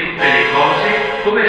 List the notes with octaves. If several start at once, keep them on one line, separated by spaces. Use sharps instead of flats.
A4 C5 C#5 F5 G#5 B5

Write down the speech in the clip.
tutte le cose, come